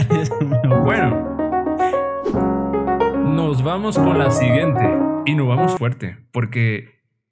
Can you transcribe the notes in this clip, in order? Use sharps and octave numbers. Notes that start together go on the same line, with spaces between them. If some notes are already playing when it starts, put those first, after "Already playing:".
Already playing: G#2
G#4
A#4
D#5
D#2 C#3 F#3 C#5
G#4
F#4
D#4
C#4
D#4
F#4
D#4
F#4
C#5
C#2 C#3 F#3
G#4
F#4
A#4
C#4
F#2 D#3 F#3 C#4
D#4
G#4
C#5
D#5
D#5
C#5
F#4
D#4
C#4
D#4
F#3 F#4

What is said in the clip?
Bueno, nos vamos con la siguiente y nos vamos fuerte porque